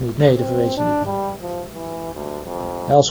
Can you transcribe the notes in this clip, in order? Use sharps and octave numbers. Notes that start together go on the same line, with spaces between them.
C4
D4
G3
F3
E3
D2
F2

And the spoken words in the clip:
niet? Nee, daar verwees je niet naar. Als